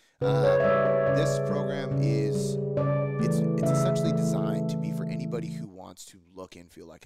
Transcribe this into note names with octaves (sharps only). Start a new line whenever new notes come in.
C#3 B4
C#5
E5
G3 D5
C#5
C#3 D5
G3
C#3
G3
C#3 D5
E3 A3
C#3 E5
E3 A3